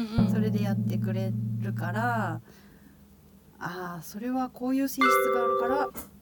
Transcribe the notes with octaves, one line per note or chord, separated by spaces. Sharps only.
A#2 F#3 G#3 A3
G4 B4 C5 D6 E6 F#6 C7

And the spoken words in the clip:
うん。それでやってくれるからああそれはこういう性質があるから